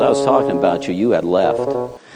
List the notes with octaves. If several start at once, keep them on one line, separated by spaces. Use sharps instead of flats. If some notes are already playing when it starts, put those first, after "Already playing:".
Already playing: C#3
A#2
B2
C#3
B2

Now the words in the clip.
I was talking about you, you had left.